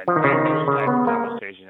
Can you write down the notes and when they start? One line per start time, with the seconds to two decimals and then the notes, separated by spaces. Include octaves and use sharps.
0.08 F3
0.16 D#3
0.24 C#3
0.32 D#3
0.68 C#3
0.87 B3
1.07 A#3